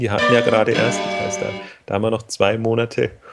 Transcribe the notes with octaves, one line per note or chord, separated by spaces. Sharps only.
A#3 D5
G2 F#3